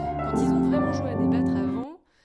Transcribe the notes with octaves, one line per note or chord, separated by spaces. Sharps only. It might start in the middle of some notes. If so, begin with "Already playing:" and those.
Already playing: D2 F5
E5
C3 F3 A3
G1 D5
F2 C3 F3 A3
C2